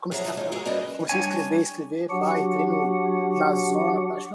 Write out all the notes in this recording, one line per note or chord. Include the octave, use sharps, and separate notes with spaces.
F3 F#3 B3 G#4 E5 A#5
D3
G#2 G#3 D#4 F4 C#5
G#2 G#3 F#4 G#4 A#4 A#5
G3 C#4 A#4 B4 D#5
G3 D4 C#5 G#5
F#3 D4 F#4 G4 F#5